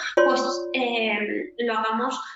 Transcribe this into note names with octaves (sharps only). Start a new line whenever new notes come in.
F4 C#5 D5 C6